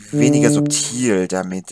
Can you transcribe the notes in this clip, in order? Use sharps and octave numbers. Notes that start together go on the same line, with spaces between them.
D3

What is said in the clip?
weniger subtil damit.